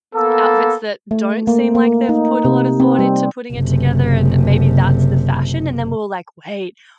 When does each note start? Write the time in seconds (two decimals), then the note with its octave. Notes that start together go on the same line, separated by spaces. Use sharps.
0.14 A#3 B3 A4
1.11 A3
1.47 A#3
1.75 A#3
2.09 D#4
2.45 C3
2.80 C4
2.99 G3
3.53 F#1 C3